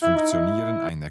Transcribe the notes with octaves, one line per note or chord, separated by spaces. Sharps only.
E4
D#4
E4